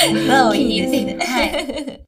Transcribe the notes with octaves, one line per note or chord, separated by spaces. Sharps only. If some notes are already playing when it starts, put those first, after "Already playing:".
Already playing: D3 E4
A3
C4
C4